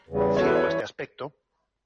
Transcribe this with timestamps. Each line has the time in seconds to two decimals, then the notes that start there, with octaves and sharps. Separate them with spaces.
0.09 E2 C#3 G3
0.37 E3 B3 F#4 A4 C#5
0.46 B4
0.55 C#5
0.65 E3